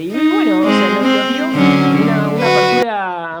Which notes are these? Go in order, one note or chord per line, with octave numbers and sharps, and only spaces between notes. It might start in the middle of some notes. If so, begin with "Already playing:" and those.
D#4
G#3 C4
C4
D3 F#3 C#4
D3
F#4 B4